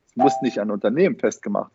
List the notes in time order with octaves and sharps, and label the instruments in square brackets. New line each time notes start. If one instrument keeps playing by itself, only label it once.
[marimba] E5 F#5 G5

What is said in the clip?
Es muss nicht an Unternehmen festgemacht